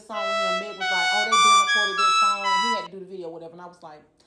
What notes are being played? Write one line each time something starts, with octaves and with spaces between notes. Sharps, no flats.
E5
F#5
D6
G#6
E6
B5